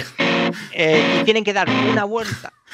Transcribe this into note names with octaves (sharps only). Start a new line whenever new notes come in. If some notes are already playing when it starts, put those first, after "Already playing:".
F3 A#3 C#4
F3 A#3 C#4
A#2 G#3 C4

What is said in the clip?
Sí. eh, y tienen que dar una vuelta